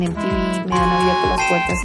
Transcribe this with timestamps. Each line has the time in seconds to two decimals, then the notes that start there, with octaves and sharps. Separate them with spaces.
0.16 G#3 E4
0.72 F#4 G#5 C6
1.38 G5 A5 C7 E7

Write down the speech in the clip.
MTV me han abierto las puertas